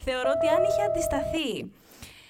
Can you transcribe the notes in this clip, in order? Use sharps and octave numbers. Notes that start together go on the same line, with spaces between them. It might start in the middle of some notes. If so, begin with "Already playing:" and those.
E5
E5
D#5
E5